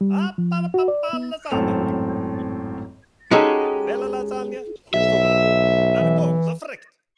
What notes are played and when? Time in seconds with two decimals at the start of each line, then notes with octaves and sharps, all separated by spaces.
0.01 G3
0.38 F3
0.74 F#4
0.88 D5
1.13 B3
1.51 G#1 F#2 A2 C4 A4 F7
3.31 G#3 C#4 D#4 F#4 G4 A4
4.94 B1 E5
6.00 E3